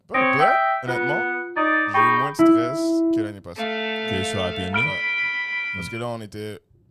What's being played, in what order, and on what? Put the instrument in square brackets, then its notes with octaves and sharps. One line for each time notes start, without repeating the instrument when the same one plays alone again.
[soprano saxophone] C4 [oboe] C#5 [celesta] D#6 A#6 D7
[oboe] E5 [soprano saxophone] G5
[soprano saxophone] B3 [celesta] F4 [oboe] F#5
[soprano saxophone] D#4 [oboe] D5 [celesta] D#6 A6
[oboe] D#4 [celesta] G#4 B5 C#6 [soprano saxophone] G5
[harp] E4
[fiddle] A3 F5
[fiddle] B5 [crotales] F6 D7